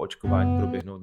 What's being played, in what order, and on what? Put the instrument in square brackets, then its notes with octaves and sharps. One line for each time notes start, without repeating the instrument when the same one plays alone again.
[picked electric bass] F#2 A2 C#3 [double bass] B3